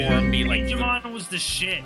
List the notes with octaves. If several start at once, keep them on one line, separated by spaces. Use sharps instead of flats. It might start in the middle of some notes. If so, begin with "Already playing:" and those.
B1 G3 C4 C5 A#6 C#7